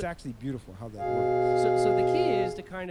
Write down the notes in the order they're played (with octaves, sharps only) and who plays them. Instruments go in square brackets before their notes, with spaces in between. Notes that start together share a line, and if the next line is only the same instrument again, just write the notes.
[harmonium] B2 G#4 F5